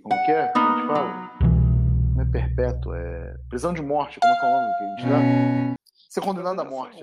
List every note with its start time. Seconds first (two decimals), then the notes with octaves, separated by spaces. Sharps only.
0.11 F#5
0.55 A#3 B3 D#4
0.95 F#3
1.41 C2 B2 E3
4.22 F5
5.01 B2 C#4